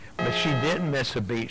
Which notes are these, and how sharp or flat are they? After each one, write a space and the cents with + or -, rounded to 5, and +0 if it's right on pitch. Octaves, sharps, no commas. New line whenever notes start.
F3 +0 G#4 +0 E5 -45